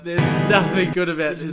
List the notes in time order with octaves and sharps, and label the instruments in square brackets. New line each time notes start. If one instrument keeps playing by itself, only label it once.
[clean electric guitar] D3 E3 G3 B3 D#4 G#4